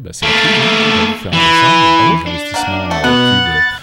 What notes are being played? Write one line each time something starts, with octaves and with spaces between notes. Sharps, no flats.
A3 A#3
E3
D4
A#3 F#5
A3 F#5
B2 B3 F#6
A6